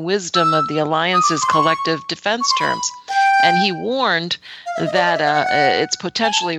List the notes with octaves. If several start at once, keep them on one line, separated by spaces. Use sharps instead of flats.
E6
D#6
D6
C6
C#6
C#6
C6
B5
G5
F5
E5
D#5
D5
D#5
E5
F5
F#5
F#5
G#5
A5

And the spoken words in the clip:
wisdom of the alliance's collective defense terms, and he warned that uh, it's potentially